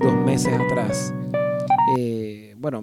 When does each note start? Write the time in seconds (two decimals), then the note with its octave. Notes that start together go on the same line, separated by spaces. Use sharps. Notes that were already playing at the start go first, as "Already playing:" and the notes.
0.01 C#2 B2 F#3 B3 D4 A#4
0.45 B4
0.53 A#4
0.60 B4
0.90 C#5
1.34 D5
1.70 G5
1.78 A#5